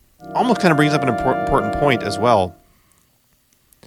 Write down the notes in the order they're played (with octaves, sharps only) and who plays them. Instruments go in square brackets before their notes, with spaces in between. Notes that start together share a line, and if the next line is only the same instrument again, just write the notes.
[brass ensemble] F#2 D#3 E4 D5 F5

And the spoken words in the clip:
almost kind of brings up an important important point as well.